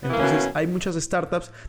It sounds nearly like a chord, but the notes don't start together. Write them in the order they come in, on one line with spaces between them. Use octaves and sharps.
B3 E3 A#3 C#4 B2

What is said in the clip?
Entonces hay muchas startups